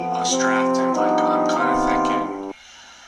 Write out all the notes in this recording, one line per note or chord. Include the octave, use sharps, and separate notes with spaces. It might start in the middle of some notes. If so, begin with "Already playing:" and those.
Already playing: F2 F3 B3
C3 F3 C4
G2 F3 B3 D#4
C3 D#3 B3 F4
G2